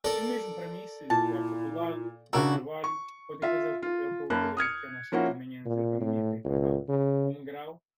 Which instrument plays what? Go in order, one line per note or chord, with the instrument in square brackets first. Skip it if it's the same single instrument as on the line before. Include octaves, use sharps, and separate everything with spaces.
[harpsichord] A4 A#4 D5
[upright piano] A#2 [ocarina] E4 [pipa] A5
[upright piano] C#3 D4 E6 [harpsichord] E4 F#4 [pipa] A#4
[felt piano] C#6
F4 E5
F4
F#2 A#3 A5 B5 F#6
D#6 F6 G#6 C#7
F3 A#3 C#4 E4 F#4
[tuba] A#2
A2
C#2
C#3